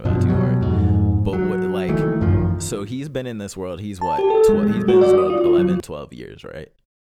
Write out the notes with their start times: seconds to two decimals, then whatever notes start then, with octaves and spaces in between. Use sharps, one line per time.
0.05 G2 B2 F3 F#3
0.28 B2 F#3 G3
0.61 F2 G#2
1.33 F#3
1.89 D#3 E3 A3
2.21 A1 F#2 D#3 F3
4.01 A5
4.18 G4
4.30 A4
4.49 G#3
4.63 G#3
4.77 G3
4.88 F#4
5.01 D5
5.18 D#6
5.30 F4
5.46 F4
5.58 F#3